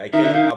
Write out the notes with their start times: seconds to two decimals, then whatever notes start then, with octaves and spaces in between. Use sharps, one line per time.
0.13 D#3 E5
0.24 D3 E5
0.33 D#3 F5